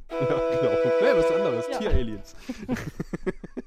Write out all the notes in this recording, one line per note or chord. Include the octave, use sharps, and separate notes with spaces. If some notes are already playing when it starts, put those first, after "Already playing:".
E4 B4